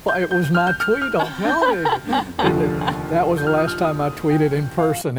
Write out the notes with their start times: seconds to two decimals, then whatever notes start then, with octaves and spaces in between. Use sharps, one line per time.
0.08 G6
0.31 G6
0.55 F6
0.67 G6
0.80 F6
1.02 F6
1.49 G6
2.43 F1 D#2 D3 F3
3.37 G6
3.47 F6
3.58 D#6
3.67 F6
3.84 D#6
4.31 G5
4.79 F5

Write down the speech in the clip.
It was my tweet on television, and it, that was the last time I tweeted in person.